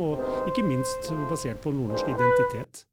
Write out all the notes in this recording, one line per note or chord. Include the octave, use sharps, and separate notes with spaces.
D2 C3 D#3 G#3 B3 C5
G#2 F3 A3
A1 G2 D#3 G#3 C5
B4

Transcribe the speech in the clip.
og ikke minst basert på nordnorsk identitet.